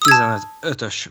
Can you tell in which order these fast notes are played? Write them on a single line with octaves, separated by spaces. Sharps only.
D#6 E6 G#6 A5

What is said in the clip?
15-ös